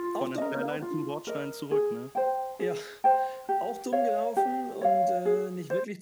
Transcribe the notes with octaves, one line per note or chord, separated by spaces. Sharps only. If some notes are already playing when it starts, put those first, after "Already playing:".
Already playing: F4
A#4 D#5
F4
A#4 D#5
G#4
C5 G5
G#4
C5 G5
G4
C#5 F5
G4
C#5 F5
G#4
C5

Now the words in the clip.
Von der Skyline zum Bordstein zurück, ne? Ja, auch dumm gelaufen und äh, nicht wirklich